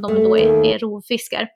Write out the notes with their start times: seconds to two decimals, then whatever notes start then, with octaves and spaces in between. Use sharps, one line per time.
0.08 A3
0.38 D#2